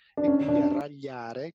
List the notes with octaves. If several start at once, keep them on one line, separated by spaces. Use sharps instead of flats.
D4
C#4
D4